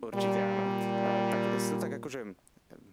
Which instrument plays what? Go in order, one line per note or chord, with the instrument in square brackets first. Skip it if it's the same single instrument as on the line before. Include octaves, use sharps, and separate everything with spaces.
[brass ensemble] A#2 G3